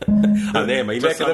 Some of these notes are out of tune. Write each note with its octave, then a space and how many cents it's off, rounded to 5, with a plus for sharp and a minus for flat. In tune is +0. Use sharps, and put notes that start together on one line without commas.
G#3 +5